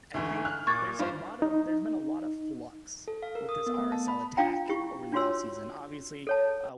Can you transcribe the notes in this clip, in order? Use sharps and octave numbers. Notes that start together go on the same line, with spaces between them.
D2 G#2 E3
F6 F#6
A#2 C#6 D6 G#6 A6
G2 F4 C5
D#4
A4
F5
A#4
D#6
B3
A3
A5
B5
D4 F4 F5 G5 A#5
E4 G4 C#6
D4 F4 F#4 C#5 C6 E6
A4 C#5 A5